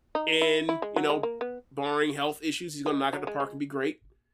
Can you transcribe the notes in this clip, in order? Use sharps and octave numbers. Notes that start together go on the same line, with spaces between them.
D#4
E4
E4
G#3
F#3
G#3
A#3
B3
G#3
F#3
G#3
G#3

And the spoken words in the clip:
and you know, barring health issues, he's gonna knock out the park and be great.